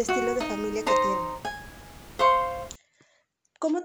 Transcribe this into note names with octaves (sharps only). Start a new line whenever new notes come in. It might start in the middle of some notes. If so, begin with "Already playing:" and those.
F#4
D#4
D#4 C5 A#5 C6
G#5
C5 F5 C6 C#6